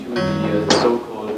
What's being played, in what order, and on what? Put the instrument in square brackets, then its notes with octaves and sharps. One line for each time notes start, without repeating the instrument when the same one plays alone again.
[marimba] F#2 D#3 G3 C4 [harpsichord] F#3